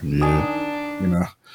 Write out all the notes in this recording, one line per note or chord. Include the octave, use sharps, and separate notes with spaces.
D#3 D4 G#5 D#6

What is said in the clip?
Yeah. You know.